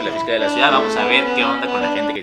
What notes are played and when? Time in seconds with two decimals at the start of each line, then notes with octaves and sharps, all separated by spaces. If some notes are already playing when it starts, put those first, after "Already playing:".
Already playing: E4
0.40 D4
0.69 C#3 E3 A3
0.97 B3
1.11 C#4
1.24 B3
1.39 C#4
1.67 B3
1.81 D4
1.95 D4